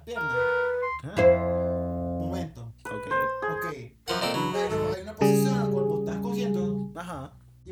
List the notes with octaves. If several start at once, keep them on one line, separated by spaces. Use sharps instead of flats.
A#4
B4
C6
F2 E4 C5
B4
C5
G#4
F#2 F3 A#4 F#5
A#2 C4 A4 D#5
C#3 E3 F#3 D4 B5
G#4 D#5
C2 G#2 D#3 A4
C#3 G3 G#4